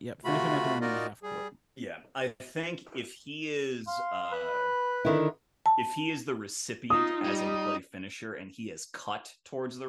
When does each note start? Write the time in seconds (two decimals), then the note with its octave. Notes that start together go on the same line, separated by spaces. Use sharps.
0.25 C3 A3 F4 F#4 B5
0.81 D#4 F4 F#4 A#4 D5 D#5
1.23 G3 G#4
3.87 F5 C6
4.32 B4 B5 F#6
5.05 D3 D#3 E4
5.66 A5
6.90 D#4 F4 D#6
7.24 G3 D#4 D#5